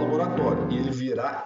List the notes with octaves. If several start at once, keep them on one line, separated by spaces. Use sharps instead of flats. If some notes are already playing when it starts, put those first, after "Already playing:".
Already playing: B2 G3 B3 D#4
D#2 D3 F3 G#3 B3